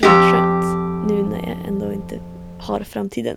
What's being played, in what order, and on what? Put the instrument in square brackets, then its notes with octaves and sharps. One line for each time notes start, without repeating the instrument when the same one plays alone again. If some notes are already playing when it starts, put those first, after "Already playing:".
[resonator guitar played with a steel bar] F2 G4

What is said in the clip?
väldigt skönt nu när jag ändå inte har framtiden